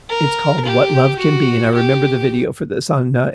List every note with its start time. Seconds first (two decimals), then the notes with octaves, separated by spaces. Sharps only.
0.09 A#4
0.65 G4
1.19 F#4
1.74 G4